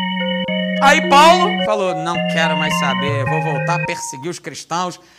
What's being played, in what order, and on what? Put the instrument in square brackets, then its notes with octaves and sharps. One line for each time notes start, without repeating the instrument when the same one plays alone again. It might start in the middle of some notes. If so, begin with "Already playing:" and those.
Already playing: [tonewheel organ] F#3 [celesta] A#5
[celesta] C5
[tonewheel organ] F#3 [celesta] D#5
[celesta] D#5
F4
F#5
C#5
F#5
[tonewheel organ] F3 [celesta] D#5
[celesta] A#5
[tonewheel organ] F#3
[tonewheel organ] F3 [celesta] C6
[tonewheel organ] F#3
[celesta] C#5
[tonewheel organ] A#2
[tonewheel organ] D#3 [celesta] G#5
[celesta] C5
A#5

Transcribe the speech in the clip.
Aí Paulo falou: Não quero mais saber, vou voltar a perseguir os cristãos,